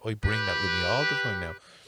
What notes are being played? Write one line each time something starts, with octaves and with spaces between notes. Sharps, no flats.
G4 B4